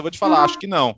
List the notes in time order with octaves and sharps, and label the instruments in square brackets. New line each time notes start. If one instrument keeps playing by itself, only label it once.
[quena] D#4
F4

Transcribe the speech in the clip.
Eu vou te falar, acho que não.